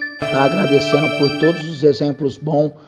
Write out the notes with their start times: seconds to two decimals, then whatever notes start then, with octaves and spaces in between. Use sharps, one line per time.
0.22 D3 E5 G5 E6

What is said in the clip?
tá agradecendo por todos os exemplos bons,